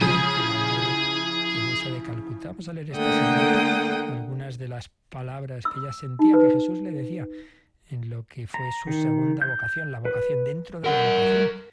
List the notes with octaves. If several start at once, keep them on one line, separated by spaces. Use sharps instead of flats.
C#3 F3 G#4 G#5
E4
D3 A3 A#3 F#5 G5 D#6
E6
D#4
B4
A#5
D#3
G6
B4
A#4 F#5